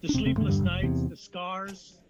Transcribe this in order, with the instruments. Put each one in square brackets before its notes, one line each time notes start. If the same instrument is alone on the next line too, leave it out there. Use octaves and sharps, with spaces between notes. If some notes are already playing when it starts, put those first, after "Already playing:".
[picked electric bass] D4
E1 C3 C4
C3 C4
E2 A2 A3
D3
G2 G3
F1
E2 C3